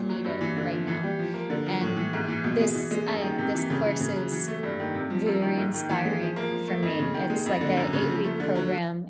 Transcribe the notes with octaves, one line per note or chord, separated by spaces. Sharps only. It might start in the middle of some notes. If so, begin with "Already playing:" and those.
Already playing: A#2
F#3
G2
E3
D3
F3
E3
G3
F3
A#3
D3
F3
A2
E3
G#2
E3
B2
G#3
E3
G#3
F#2
D#3
C3
E3
C#3
E3
C#3
F#3
E3
A3
G2
D#3
C3
F3
F#2
D#3
G#2
D#3
E3
G#3
F3
A#3
F3
A3
F2
C#3
D#3
G#3
F2
D3
F#2
C#3
F3
A3
D3
F#3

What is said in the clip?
needed right now. And this uh, this course is very inspiring for me. It's like a eight week program.